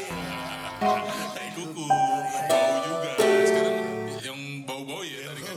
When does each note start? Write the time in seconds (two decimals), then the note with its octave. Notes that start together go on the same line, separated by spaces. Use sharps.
0.10 G#1 F2
0.81 G#3 F#4 D#5 E5 C6
1.90 G5
2.49 B3 D5 E5
3.18 F#3 A3 G4 A4